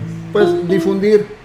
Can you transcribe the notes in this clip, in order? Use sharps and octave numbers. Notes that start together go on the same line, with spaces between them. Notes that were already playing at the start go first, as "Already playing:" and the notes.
Already playing: A2 E3
F4
E4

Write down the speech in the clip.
pues difundir,